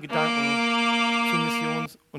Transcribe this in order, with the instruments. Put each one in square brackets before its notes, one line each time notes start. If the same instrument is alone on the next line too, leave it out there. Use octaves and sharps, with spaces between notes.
[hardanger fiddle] A#3 D6